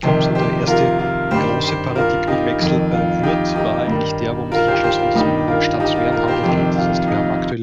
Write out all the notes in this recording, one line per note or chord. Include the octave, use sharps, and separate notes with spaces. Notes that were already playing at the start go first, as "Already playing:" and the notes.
F2 C3 D#3 G4 C5
G4 C5
F4 A#4
F4
G2 D#3 G4 C5
G4 C5
F4 A#4
D#4 G4
F2 D#3
F4
D#4 G4
D#4 G4
G2 D#3
F4 A#4
G4 C5
G4 C5
F4
G2 D#3 D#4 G4
F4 A#4
D#4 G4
F4
F4 A#4
G4 C5
F2 C3 D#3 G4 C5
F4
D#4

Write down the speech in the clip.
glaube, so der erste große Paradigmenwechsel bei Würth war eigentlich der, wo man sich entschlossen hat, dass man in den stationären Handel geht. Das heißt, wir haben aktuell